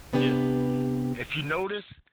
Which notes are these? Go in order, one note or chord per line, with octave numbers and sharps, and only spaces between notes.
C3 B3 D4 G4 A4 B4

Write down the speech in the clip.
Yeah. if you notice,